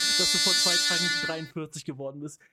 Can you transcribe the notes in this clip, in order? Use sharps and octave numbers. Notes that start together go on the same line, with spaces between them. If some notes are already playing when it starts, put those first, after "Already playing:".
Already playing: D4